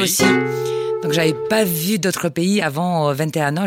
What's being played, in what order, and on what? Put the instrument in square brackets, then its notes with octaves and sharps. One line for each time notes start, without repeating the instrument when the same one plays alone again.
[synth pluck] C3 [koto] F#4 G#4 [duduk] A4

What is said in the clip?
aussi. Donc, j'avais pas vu d'autres pays avant euh, 21 ans.